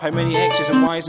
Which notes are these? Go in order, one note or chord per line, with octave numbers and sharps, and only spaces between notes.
C2
A4
D5
C4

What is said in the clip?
how many X's and Y's